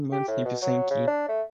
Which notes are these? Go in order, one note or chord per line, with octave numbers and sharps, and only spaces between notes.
G4
A2
B2
F#3
C#3
D4
A3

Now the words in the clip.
momentem tej piosenki